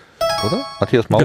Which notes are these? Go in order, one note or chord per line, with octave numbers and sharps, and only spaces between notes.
E5
G#5
C#6